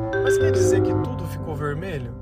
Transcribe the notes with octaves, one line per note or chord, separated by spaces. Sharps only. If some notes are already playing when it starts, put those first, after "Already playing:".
Already playing: A2
G4
G4
G4
G#2 F#4